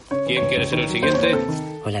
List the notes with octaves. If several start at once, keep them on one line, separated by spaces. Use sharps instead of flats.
C#3 C#5
E3
C#2 C#5
C#2
D#3
F#3
D#2 C5
C#5
D#2 C5
C3 A4
D#3